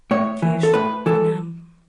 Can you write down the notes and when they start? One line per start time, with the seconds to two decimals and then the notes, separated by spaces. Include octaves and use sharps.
0.11 A2 C#5
0.42 E3
0.63 A4
0.74 A2 B4
1.06 E3 A4